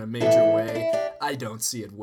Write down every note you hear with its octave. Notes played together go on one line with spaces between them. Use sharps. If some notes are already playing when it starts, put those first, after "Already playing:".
A2 E3 G3 B3 E4 A4
D4
E4
D4 G4